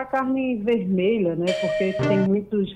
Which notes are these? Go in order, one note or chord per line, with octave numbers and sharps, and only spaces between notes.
D#5 D7
C3 D#3 D4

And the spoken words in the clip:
a carne vermelha, né, porque tem muitos